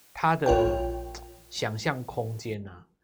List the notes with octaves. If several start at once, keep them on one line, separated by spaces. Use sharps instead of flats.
A#1 F4 C#5 G5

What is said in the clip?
它的想象空间啊，